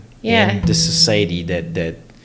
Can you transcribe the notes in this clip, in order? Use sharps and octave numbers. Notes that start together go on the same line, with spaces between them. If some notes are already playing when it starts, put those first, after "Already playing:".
E3 G3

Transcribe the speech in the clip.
Yeah. in the society that that